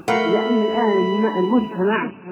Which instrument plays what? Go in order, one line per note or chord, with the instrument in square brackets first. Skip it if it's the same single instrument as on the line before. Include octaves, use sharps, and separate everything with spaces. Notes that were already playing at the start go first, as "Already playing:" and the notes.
[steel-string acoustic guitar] A3 [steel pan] A#4 F5 F#5 [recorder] B5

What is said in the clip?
لأن الآن المجتمع